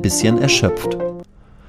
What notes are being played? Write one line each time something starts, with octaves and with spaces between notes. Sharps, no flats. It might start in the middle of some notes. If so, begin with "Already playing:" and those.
Already playing: F3
D4
A#2
F4
F4
A#2 G4
A4
F3 A#4
C5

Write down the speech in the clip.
bisschen erschöpft.